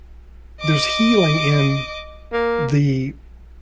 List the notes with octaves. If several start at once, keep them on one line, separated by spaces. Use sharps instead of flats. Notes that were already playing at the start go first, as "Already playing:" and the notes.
D#5 D6
A#3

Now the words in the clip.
there's healing in the